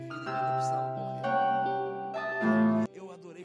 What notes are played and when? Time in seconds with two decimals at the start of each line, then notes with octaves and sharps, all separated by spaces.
0.10 D#6 F6
0.26 C3 G4 E6
1.23 A#3 C#4 C#5 F#5 G5
2.14 E5 A5 D#6
2.40 A2 E3 A3 B3 F4